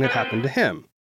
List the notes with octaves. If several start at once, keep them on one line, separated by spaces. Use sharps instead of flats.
B3
B4
C4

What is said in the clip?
that happened to him.